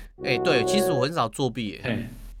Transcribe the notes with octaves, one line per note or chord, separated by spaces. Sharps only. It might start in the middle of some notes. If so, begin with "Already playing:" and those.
C2 F#4
C#5